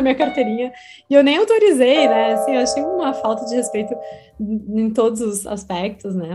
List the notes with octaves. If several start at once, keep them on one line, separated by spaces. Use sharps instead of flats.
F#5
A4 C#5 D#5 E5 G5